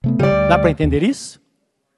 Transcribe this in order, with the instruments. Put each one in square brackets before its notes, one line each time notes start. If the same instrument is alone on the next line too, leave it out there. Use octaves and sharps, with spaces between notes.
[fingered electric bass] C3 A3 B3
[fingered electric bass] C#3 [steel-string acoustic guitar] G3 D5
[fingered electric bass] D2
D#2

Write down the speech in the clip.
Dá para entender isso?